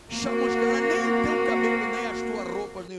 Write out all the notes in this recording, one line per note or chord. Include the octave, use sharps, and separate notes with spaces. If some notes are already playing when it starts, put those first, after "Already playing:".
A#3 C4 F#4